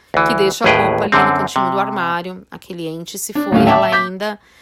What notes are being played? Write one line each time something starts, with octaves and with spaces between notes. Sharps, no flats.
D2 E3
A1 D#2 A2 G#4 B4 G5
F#2 D3 C4
C3
D4
D#1 A2 D3 A3 C#4 F5
E5 G5 A5 D6
D6 G6 B6